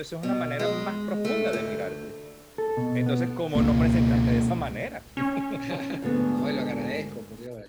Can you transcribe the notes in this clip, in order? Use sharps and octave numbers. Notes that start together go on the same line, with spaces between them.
B2
G#3
A3
D2
A4
B2
B3
C#2 B2 A#3
C#4
D2 G#2 D3 B3